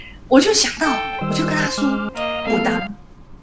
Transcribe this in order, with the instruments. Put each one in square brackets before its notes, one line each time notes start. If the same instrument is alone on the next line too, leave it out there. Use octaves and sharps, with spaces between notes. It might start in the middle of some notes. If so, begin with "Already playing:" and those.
[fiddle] A4 G5
[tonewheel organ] D#3 G3 E6 [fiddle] C5
[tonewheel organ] G#3 D6 F6
[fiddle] A#3 D#5 [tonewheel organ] F5
[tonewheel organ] A3 B3 A4 [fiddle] F5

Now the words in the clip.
我就想到，我就跟他说武当。